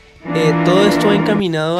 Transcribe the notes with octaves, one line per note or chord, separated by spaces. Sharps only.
E3 A#3 D4 F4 A#4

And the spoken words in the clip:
Eh, todo esto ha encaminado